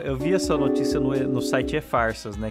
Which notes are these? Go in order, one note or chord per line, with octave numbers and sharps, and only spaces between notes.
C#4 D4 F#4 D5
C4 D4 F#4 G#4 A4 D5